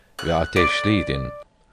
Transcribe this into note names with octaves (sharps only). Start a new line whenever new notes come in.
F#6
D5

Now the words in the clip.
ve ateşliydin.